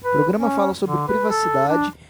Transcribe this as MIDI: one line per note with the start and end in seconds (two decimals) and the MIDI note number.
0.04 0.27 71
0.38 0.68 61
0.85 1.05 50
1.08 1.28 71
1.30 1.66 69
1.68 1.85 62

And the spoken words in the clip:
O programa fala sobre privacidade